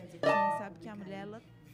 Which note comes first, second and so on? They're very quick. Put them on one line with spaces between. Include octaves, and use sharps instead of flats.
D5 D#5 A5